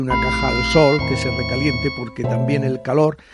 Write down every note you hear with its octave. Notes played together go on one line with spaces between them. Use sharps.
A#1 A2 C3 F5 B5
D#2 A2 D#3 C4 C#6
B2 A3 C5 C#5 E5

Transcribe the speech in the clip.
una caja al sol, que se recaliente, porque también el calor